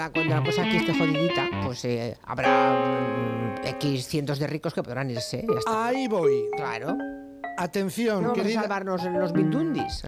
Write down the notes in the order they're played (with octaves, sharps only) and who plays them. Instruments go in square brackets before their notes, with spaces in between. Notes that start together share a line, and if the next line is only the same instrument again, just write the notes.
[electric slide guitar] E4
C3
G#4
A3
E4
C#4
C#5
F4
G2
[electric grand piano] C4 G#4 C#5 G5
[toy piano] D#5
A4
G5
G#4
G5
C#4
C#5
F5
[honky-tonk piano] A3
G#5
D4
D#3
G5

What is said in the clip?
la, cuando la cosa aquí esté jodidita, pues eh, habrá mm, X cientos de ricos que podrán irse. ya está. Ahí voy. Claro. Atención, No querida. a salvarnos en los mindundis.